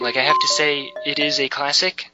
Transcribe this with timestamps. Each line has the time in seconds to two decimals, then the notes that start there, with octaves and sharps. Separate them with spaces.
0.01 F#4
0.30 C6
0.50 D5
0.96 D#5
1.21 D#5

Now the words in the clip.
Like I have to say, it is a classic.